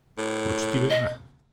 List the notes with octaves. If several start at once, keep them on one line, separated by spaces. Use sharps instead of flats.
A2
D#5